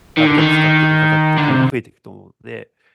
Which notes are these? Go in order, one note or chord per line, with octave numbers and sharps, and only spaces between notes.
D#3
D3
D#3
D3
C3